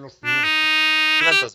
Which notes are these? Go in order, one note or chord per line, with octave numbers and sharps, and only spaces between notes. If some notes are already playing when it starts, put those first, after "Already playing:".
D4
D#4
E4
G4